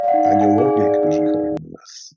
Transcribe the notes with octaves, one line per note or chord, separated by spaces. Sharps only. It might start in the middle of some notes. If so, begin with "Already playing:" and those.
Already playing: D5 F5
F#5
D#4
F#5
D#4
G#5
G#4 G#5
D5
D#4
D#4